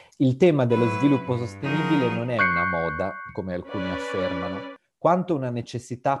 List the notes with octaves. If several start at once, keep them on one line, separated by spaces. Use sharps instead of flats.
F#3 E4 B4
G2
F3 F#3 D#4 G#4 A#4
C#6 F#6 G6 C7 C#7
C#4 B4 D5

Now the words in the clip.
il tema dello sviluppo sostenibile non è una moda, come alcuni affermano, quanto una necessità